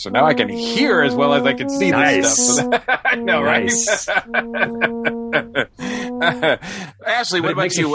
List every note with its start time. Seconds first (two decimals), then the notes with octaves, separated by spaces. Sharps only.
0.11 B3
0.49 A#3
0.87 B3
1.62 C#4
2.38 B3
3.14 A#3
4.27 A#3
5.80 B3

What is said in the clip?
So now I can hear as well as I can see Nice. this stuff. So that, I know, Nice. right? Ashley, But what about makes you?